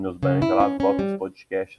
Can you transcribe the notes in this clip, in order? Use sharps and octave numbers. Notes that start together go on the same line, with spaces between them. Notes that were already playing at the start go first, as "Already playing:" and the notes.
C#3
E4
C#4
C#4
G3